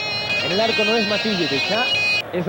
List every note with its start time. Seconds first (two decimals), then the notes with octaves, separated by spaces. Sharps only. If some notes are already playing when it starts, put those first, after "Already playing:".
Already playing: G#4
0.30 G#4
0.40 A#4
0.51 G#4
0.61 C#4
0.72 D#4
1.13 A#3
1.53 D#4
1.64 F#4
1.75 G#4
1.95 G#4